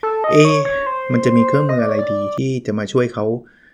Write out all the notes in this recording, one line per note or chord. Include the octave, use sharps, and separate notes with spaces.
A4
D#5
C#5
C#5
C5
D#5
D5
C#5
D5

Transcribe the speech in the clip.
เอ๊มันจะมีเครื่องมืออะไรดีที่จะมาช่วยเขา